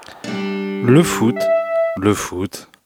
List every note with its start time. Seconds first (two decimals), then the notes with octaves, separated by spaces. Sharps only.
0.24 G3 D4
1.36 E5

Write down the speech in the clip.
Le foot, le foot,